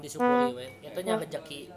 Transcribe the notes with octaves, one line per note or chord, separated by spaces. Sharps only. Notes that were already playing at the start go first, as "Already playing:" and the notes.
B3
A3